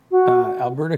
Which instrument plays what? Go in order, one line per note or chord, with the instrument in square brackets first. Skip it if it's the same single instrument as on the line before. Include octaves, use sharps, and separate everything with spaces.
[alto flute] F#4